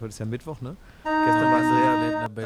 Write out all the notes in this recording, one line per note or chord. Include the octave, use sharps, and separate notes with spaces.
D#4 A#5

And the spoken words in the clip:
Heute ist ja Mittwoch, ne? Gestern Genau, war gestern Andrea.